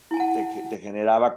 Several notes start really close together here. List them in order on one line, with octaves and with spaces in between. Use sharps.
E4 G#5 A5 F#5